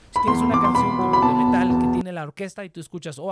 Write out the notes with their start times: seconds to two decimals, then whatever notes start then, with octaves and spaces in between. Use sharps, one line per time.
0.16 B5
0.27 E2 C6
0.51 E2 D6
0.64 C6
0.75 B2 B5
0.99 F#3
1.13 B5
1.22 B2 A5
1.47 E2
1.70 E2